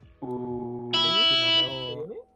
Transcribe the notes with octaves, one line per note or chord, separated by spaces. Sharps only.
E4